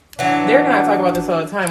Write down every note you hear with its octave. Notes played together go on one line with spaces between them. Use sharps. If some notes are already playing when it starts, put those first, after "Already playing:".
E3 F#3 D4